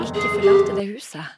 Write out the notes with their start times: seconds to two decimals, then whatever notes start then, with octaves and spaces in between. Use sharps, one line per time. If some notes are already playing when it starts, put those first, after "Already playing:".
Already playing: G1 F2 C3 D#3 A#3
0.15 G#4
0.42 G4